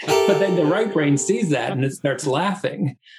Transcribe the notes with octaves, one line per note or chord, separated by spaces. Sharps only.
G4 A4 A#4 E5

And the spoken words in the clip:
but then the right brain sees that and it starts laughing.